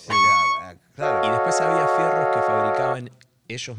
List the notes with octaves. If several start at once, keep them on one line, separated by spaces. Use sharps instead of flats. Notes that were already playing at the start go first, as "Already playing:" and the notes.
C#6
F#4 A4 C#5 D#5 F5